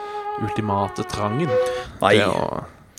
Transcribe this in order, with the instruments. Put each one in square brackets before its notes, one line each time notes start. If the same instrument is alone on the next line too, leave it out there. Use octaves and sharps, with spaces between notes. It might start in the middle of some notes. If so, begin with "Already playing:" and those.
Already playing: [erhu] G#4
F#4
[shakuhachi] B4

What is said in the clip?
ultimate trangen. Nei, å-